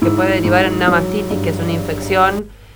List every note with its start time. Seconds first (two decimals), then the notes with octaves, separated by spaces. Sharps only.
0.02 G#2 E4
0.45 G#2
0.88 F#3
1.31 G2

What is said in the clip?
Que puede derivar en una mastitis, que es una infección